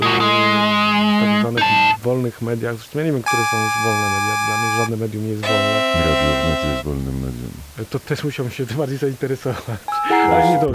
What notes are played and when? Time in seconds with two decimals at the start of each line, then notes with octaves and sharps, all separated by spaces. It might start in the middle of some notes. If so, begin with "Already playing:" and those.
0.02 G#3 F#4
0.20 G#3
1.58 D#4 A5
3.26 G#5 D6
5.43 C4 E5
9.88 G#5 E6
10.10 E4 G#4 F#5 G#5 A#5 C7
10.28 B4 F5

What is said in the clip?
w tak zwanych wolnych mediach. Zresztą ja nie wiem, które są już wolne media. Dla mnie żadne medium nie jest wolne. Radio wnet jest wolnym medium. To też musiałbym się tym bardziej zainteresować. Ale nie dobrze.